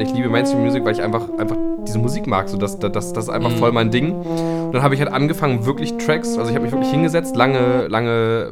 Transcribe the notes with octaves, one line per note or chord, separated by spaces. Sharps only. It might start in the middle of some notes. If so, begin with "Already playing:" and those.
Already playing: C4
C#4
F4
E4
G#3
G3
F3
E3
F3
E3
G3
A#3
A#3
C4
C4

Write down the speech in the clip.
Ich liebe Mainstream-Musik, weil ich einfach, einfach diese Musik mag. So, das, das, das ist einfach mm. voll mein Ding. Dann habe ich halt angefangen, wirklich Tracks, also ich habe mich wirklich hingesetzt, lange, lange